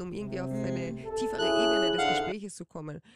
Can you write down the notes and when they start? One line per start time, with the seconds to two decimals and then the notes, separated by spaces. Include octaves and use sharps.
0.18 C3
1.05 A4
1.39 C#4 E4 G#4 F#6
1.98 G#2 D3 F5 F#5